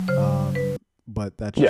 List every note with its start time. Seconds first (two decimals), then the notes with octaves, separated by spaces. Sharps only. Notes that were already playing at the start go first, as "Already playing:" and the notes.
Already playing: F#3
0.08 C#3 C5
0.55 B4